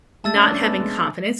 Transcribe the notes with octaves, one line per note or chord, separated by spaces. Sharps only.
A3 A5 E6 A6
C#4
D4
C#4
B3
G#3